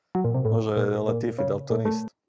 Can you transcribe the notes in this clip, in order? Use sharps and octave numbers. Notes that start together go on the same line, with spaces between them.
F#3
A#2
C3
A2
A#2
A#2
C#3
A#2
A3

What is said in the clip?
Možda je Latifi daltonist.